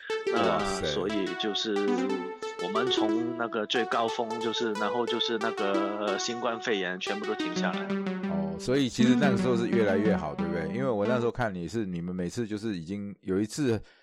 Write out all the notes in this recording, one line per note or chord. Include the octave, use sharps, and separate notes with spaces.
A4
G4
E4
F#4
G4
E4
F#4
G4
B3
C4
A4
A4
A4
G4
F#4
E4
E4
F#4
G4
A4
A4
A4
B4
A4
G4
F#4
E4
F#4
G4
F#4
D#4
F#3
G3
G3
F#3
G3
A3
B3
G3
F#3
G3
A3
F#3
G3
A3